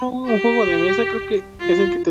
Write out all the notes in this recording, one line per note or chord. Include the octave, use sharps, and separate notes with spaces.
G4
F4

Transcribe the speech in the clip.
un juego de mesa, creo que es el que te